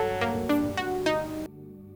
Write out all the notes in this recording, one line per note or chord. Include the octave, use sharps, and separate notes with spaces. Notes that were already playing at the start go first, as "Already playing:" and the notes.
Already playing: F#3 A4
A#3
G3 D4
F#4
D#4